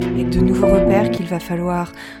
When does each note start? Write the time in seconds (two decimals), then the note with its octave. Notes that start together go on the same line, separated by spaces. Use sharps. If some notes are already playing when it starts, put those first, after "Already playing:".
Already playing: B2 F3
0.14 B2
0.39 B2
0.62 F3 D5
0.85 A#2